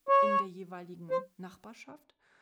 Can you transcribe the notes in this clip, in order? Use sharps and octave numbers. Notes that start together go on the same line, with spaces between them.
C#5
C5